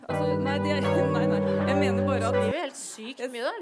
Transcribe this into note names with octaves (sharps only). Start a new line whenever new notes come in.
G2 D#3 G3 B4
B4
G2 D#3 G3 C#5
G2 G3
G3 B4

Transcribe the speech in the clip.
Altså, nei, det, nei, nei. Jeg mener bare at Du skriver helt sykt mye, da.